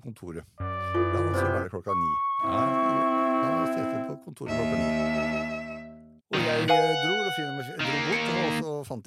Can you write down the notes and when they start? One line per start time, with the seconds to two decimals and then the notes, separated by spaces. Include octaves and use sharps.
0.60 F#2 D5
0.94 E3 F4 A4
1.34 C3 B3 G4
1.87 C#6
2.44 C4 E4
4.45 D#2 E5
6.35 A#2 D#3
6.69 B4 F5 F#5 G#5
7.80 D#3 A#3
8.13 C#7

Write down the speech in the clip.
kontoret. Ja, han skulle være der klokka ni. Ja. så det er greit. Da ses vi på kontoret klokka ni. Og jeg eh, dro, og finner dro bort, og så fant